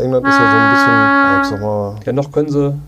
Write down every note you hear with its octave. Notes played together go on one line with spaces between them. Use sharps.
C#4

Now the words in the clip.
England ist ja so ein bisschen, naja, ich sag mal, Ja, noch können sie.